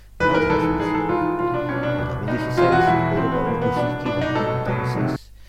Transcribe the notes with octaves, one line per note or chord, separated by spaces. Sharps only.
G#2 E3 B4
B4
A#4
G#2 E3 A4
G#2 E3 G#4
A4
G#2 E3 F4
C2 B2 F#3 F4
D4
C2 B2 F#3 C#4
D4
C2 B2 F#3
C2 B2 F#3 D#4
E2 B2 F#3 F4
F#4
E2 B2 F#3 E4
E2 B2 F#3 C4
B3
E2 B2 F#3 A#3
B3
C2 B2 F#3 D4
C2 B2 F#3 D4
D#4
C2 B2 F#3 A4
C2 B2 F#3
C3 D#3 F#3